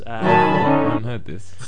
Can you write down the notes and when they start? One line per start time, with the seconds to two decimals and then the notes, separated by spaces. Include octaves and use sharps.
0.22 D#3 F#3 G#5 A5 B5
0.62 D3 C#4 D#4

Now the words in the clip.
of Um, what? I haven't heard this.